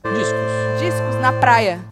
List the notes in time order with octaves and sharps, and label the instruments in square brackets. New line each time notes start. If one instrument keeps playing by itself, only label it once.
[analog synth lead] A2 [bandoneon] C5 D5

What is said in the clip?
Discos. Discos na praia.